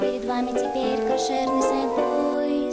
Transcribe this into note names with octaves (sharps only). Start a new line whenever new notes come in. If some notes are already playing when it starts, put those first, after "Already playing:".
Already playing: G3
D4
A#3 F#5
A#3 G#5
A#3 G5
F#5
A#3 F#5
F5
D#4 C5
G#4
A#3 A4
A#4
B4
A#3 C5